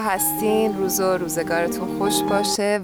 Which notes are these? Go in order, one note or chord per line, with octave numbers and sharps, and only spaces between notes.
D#3 G#5
G3
G5
D#3
A#3
D#3
D#3
G3
A#3
D#3
G3 G#5
G3 G#5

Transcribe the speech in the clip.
هستین روز و روزگارتون خوش باشه